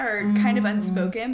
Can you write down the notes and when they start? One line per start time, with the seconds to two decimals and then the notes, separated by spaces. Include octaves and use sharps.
0.20 G#3
0.75 F#3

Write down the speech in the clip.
are kind of unspoken,